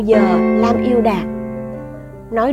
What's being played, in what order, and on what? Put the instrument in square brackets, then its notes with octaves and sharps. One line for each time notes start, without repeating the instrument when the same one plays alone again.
[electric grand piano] A3 F#4 C5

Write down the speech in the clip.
giờ lam yêu đạt. Nói